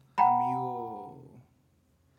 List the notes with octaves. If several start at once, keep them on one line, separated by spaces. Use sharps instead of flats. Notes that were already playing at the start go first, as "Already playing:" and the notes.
F#5 G5 A#5 B5